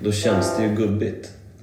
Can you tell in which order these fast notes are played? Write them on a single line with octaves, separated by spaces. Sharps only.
E3 F3 G2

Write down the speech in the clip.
då känns det ju gubbigt.